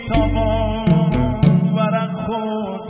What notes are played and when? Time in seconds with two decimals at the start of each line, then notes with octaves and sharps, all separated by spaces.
0.14 F#1 D4
0.87 D#3 F3
1.12 F1 B2
1.43 D3 F3 F#3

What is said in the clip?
تابان ورق خود